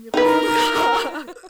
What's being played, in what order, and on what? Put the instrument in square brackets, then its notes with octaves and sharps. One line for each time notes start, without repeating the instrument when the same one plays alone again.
[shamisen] D#4 B4 [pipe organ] A#4